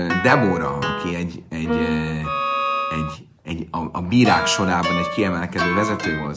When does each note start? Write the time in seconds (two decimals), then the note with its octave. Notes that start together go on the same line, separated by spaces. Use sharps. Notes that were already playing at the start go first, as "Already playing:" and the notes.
0.10 F#4
0.28 B3
0.82 G#3
1.65 A#3
2.25 C#5 D#6
4.25 A#3 E4 F5 G#5
4.83 C#5 D5
5.58 E4 F4 C#6 G6
6.00 D#4 C5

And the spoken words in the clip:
Debora, aki egy, egy, ö, egy egy, a, a bírák sorában egy kiemelkedő vezető volt.